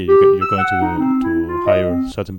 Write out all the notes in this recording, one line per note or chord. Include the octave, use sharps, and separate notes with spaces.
G4
E6
F#5
D#4
C4
E4
F4
D#5
C4